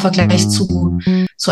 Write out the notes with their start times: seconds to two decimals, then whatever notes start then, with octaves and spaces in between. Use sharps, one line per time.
0.20 G#2
0.69 F2
1.07 F#3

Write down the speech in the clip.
Vergleich zu, zu